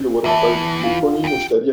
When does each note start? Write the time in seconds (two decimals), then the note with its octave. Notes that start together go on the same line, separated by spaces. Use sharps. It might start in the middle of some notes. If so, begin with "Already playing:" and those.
0.24 E2 E3 E5 A5
0.84 F4
1.24 E2 G5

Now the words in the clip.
دوباره می‌خوای deal کنی مشتری